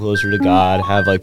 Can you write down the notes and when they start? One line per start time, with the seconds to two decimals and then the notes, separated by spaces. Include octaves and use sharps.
0.14 G6
0.40 C#4
0.60 G#5
0.82 C#6
0.97 G6